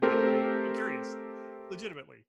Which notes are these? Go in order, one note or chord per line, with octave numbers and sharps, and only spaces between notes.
A3 C4 G4 A4 A#4 C5